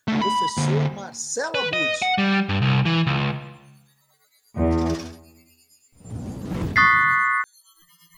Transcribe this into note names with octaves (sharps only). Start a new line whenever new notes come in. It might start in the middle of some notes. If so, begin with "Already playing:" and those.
C#2 A3
B5
D3 A#3
B4
D#5
F#5
G3
G2
C2
E3
C#2
E2
C#6 D#6 F#6 A6 B6 C7